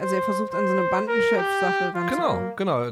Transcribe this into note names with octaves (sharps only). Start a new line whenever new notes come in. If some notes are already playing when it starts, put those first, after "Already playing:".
Already playing: C5
C5
A#4
G4
F4
A#3